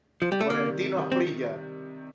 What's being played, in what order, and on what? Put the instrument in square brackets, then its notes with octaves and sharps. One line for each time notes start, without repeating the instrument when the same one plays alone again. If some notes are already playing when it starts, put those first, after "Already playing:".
[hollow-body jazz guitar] F3
G3
A3
[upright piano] C3 [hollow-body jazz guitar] A#3
[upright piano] D#3 G3
C3
D#3 G3
[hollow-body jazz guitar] C4